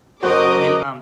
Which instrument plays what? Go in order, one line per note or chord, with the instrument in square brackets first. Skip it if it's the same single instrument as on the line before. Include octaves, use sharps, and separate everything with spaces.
[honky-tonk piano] F#1 C5 F#6 [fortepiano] F#3 C#6 [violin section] A#4 D6 [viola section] D#5